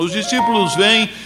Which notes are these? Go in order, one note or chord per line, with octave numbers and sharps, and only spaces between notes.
C#5
F5
A#5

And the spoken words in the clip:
Os discípulos vêm